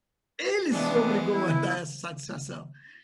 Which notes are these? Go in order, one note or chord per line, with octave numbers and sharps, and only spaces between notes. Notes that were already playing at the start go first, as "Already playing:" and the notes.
C3 E3 F3 G#3 B3 D4
E4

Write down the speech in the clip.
Ele se obrigou a dar essa satisfação.